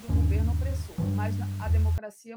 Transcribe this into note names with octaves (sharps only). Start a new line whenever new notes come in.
G1 D#2 D3 C#4
G2 E3 F#3
E2